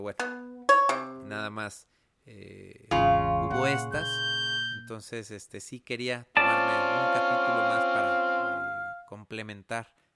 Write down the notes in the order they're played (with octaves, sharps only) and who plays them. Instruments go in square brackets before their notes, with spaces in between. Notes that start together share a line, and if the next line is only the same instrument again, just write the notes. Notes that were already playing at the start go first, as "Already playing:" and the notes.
[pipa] B3
C#5
C3
[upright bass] G#1 E2 [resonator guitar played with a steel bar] C#3 F4
[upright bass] A#2 [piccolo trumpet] F#5
[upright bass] A#2 [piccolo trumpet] G6
[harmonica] C4 C#4 F4 [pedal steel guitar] D5 A5 [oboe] F5